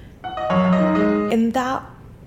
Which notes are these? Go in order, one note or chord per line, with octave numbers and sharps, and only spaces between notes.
F#5
D#5
F#2 C#5
F#2
D#5
D#3
G#3 D#5